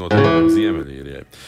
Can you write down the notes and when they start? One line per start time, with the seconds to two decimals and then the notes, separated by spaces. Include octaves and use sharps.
0.11 G#2
0.17 C#3
0.24 E3